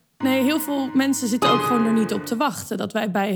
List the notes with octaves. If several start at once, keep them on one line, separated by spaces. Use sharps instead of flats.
G#2
F#1 D3 F3 G#4 C6 D#6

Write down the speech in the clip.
Nee, heel veel mensen zitten ook gewoon er niet op te wachten dat wij bij